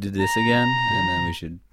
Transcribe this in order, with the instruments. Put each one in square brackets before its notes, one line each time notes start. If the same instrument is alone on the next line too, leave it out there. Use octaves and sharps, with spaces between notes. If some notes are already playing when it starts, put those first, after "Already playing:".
[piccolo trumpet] A#5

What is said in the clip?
do this again and then we should,